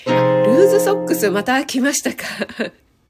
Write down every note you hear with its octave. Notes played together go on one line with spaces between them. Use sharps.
C3 F3 D#4 G#4 A4 C5